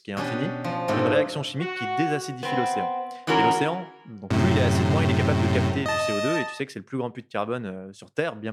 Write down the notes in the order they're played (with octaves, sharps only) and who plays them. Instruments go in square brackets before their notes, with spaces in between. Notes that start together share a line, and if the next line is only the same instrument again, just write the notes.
[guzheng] B2 C#4 D4 G4
F3
G#2 C3 A3 C4 D4
[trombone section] F#4
[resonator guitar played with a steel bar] B3 C4
E3 G#3 C#4 F#4 A#4
[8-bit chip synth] F#2 A2 C3
D#5 A5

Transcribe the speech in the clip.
qui est infinie en une réaction chimique qui désacidifie l'océan. Et l'océan, donc plus il est acide, moins il est capable de capter du CO2. Et tu sais que c'est le plus grand puits de carbone euh, sur Terre, bien